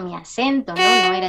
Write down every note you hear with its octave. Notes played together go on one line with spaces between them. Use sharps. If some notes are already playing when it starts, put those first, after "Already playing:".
F#4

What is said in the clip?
mi acento, ¿no? No era